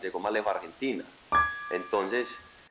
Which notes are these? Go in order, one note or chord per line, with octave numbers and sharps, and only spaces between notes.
D6 G#6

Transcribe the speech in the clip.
llegó más lejos Argentina. Entonces,